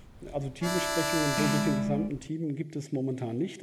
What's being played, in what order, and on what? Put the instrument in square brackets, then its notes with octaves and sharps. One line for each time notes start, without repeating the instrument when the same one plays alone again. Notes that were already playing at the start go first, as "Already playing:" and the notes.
[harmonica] D4 E4
[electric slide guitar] G#3 D5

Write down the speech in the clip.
Also Teambesprechungen so mit dem gesamten Team gibt es momentan nicht.